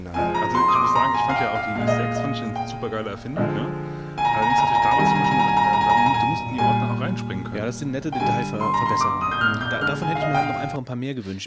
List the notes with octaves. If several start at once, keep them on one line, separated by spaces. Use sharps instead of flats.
C3 F3 G#3 G#5
A#5
C6
D#6
D6
C6
A#5
G#5
F5
G5
F5
A#2 G#3 F5
D#5
F5
D#5
G5
D3 F3 G#3
G#5
A#5
G#5
A#5
G#5
A#5
G#5
A#5
G#5
A#5
C3 D#3 G3 G#5
A#5
G#5
A#5
G#5
A#5
G#5
A#5
G#5
A#5
G#5
A#5
G#5
A#5
G#5
A#2 G3 G#5
G5
D3 G3 G#5
C6
A#5
C6
D6
D#6
G6
F6
G6
D3 G#3 F6
G#5
F5
D#5
G5
F5